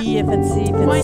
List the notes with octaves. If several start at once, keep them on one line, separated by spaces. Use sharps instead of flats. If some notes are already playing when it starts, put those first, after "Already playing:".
D3 F#4
F#1
G4
F#1
F#1 G4
F#1
A4
D3
C5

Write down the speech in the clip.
Lui, il a fait fait Ouais, ça.